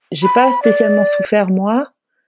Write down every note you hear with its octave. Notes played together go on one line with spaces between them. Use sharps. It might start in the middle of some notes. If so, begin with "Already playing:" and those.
B5
D5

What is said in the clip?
J'ai pas spécialement souffert moi,